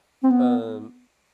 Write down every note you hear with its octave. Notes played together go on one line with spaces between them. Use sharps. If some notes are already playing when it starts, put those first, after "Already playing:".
C4
B3